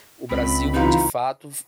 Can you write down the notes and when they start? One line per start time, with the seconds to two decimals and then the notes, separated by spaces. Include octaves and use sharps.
0.29 C#2 C4 B5
0.73 C3 E3 D#4 F4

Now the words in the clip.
o Brasil, de fato,